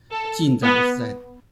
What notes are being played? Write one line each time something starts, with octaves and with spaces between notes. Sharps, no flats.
A4
B3 B4